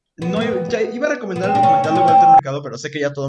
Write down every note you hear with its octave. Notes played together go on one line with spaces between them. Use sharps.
B3
A#3
B3
B3
C4
D4
C#4
C4
C#4
C4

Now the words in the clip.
no, ya iba a recomendar el documental de Walter Mercado, pero sé que ya todo